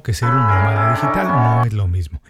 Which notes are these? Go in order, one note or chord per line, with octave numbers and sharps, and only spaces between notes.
C#3 A4 B4
E3 G3 G#4 A#4
C3 G4 A4
D4
E3 G3 C#4 D#4
B2 B3 C#4